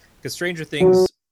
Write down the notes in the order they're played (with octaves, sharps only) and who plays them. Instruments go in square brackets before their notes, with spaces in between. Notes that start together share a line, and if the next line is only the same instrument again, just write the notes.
[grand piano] F#3